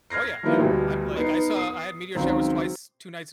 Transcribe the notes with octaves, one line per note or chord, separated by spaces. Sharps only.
F6 G#6 A#6 C7
D#3 F3 G3 A#3 B3 E4
D2 B2 G3
B3 D#4 C7
D#6 C7
C#2 D#3 F#3 C4